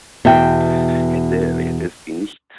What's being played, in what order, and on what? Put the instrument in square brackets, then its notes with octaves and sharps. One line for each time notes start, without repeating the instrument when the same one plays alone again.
[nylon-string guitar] E2 E5 G5 [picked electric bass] B2